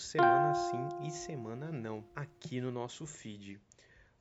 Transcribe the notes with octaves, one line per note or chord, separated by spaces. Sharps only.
F4 G5